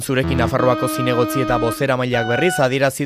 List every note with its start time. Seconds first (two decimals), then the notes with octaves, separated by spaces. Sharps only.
0.23 E2
0.59 D#4
2.14 F#5